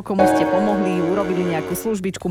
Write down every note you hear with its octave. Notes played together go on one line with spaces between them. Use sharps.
F#2 D#4 B4 C#5 F#5 G#5 G6